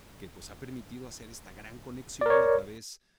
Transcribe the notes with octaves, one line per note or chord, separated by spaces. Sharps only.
A#4 C#5 D5